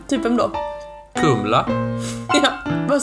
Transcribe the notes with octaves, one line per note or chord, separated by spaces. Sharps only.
E4
D5 A5 A#5
B3 F#5 A#6
A#2 C5
F#5 C6 F6 E7
E3 D4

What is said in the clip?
typ vem då? Kumla. Ja, vad